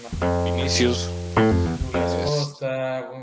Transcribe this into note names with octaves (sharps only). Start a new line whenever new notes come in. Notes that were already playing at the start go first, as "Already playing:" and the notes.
E2
F2
A2
F2
E2
E2
F2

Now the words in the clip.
marca. Vinicius. Douglas Costa,